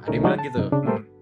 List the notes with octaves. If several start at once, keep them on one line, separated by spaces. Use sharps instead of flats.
C2 D3 A3 C#4 D#4 A#4
F3 G3 G#3 D4 D#4 F#4
A5
F#2 C3 D#4
C#3 D4
G3 A3 G4 A4 A#4 C5